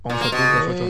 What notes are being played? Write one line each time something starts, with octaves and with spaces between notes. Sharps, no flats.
A#2
A#3
B2